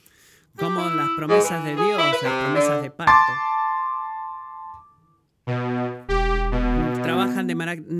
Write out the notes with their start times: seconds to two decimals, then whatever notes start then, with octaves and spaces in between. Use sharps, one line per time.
0.59 G4
0.77 E4
1.29 G#2
1.43 E3
1.77 G#4
1.98 E4
2.12 B4
2.24 C3
2.54 D3
3.07 A5 C6 D6 A6
5.47 B2
6.09 E1 G4
6.52 B2
7.14 B3